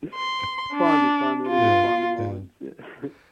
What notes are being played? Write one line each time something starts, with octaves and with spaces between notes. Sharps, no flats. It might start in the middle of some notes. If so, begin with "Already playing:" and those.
C6
D4
F4